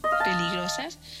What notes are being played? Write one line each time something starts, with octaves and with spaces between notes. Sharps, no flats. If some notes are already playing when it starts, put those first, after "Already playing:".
D#5
F5
A5